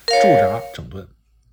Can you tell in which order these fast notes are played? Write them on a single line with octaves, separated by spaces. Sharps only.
A#4 F5 C#5